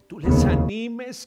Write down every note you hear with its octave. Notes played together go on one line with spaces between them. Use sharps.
F1 D#2 C#3 B3